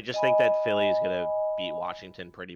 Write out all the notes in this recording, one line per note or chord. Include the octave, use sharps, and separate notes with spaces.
D#5 G#5 B5